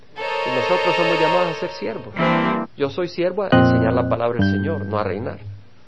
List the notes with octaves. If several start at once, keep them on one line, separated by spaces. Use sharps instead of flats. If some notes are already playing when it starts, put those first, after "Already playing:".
A4 A#4 C5 C#5 D#5 A#5
E3 G3 A#3 C4 D4
F2 A#2 C4 D#5 F#6
G2 G6